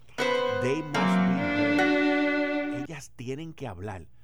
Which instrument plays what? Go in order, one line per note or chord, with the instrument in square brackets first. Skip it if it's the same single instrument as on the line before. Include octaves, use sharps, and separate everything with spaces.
[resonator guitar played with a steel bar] B3 B4 C5
[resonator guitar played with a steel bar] E3 A#3 C4 [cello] F#3
[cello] D4
[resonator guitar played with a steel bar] F#4